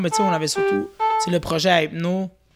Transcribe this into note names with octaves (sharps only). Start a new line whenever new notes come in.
A4
G4
A4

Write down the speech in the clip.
Mais tu sais, on avait surtout, tu sais, le projet à Hypno.